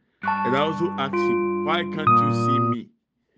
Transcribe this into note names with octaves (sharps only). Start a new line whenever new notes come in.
G2 A5 C#6 F#6
F4 D7
A#2 D#6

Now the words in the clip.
And i also asked him why can't you see me?